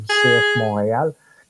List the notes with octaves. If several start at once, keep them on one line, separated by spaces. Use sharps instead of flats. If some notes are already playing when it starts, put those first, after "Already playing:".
G#4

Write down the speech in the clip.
du CF Montréal